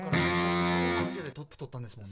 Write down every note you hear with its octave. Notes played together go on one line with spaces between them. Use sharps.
F2 F3